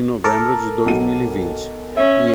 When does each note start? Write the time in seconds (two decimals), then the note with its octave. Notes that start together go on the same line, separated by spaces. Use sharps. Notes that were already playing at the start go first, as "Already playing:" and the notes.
0.24 A4 A#4 D6
0.86 B1 F#3 D#7
1.97 C#4 E5